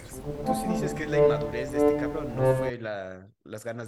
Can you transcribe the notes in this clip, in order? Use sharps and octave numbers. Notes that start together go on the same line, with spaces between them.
C3
D3
D3
A3 C4
F3 A3
D3
D3
D3
C3